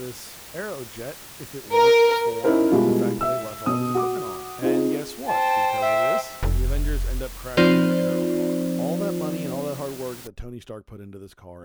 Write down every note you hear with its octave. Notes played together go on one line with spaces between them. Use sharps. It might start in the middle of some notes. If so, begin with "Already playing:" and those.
A#4
C#4 D#4 E4 A#4 C5
B2 G3 G#3 E4 F4
E5 E6
B2 D#6
F#4 D6
C4 D#4 F4 G#4
C5 G5 A5
E5
F1
F3 C4 D#4 F4 C5 D5